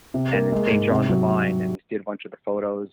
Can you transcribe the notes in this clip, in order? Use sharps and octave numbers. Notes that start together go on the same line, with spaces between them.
C3
A#3
G#3
G#2
C3
F#3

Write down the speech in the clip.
and in St. John Divine, and we did a bunch of the photos.